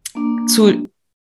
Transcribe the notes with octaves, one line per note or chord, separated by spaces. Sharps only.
A#3 D4